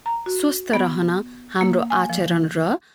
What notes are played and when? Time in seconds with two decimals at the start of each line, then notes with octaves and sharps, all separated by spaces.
0.06 A#5
0.26 F#4
0.73 B3
1.61 A#3
1.90 G#5
2.10 F3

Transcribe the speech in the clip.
स्वस्थ रहन हाम्रो आचरण र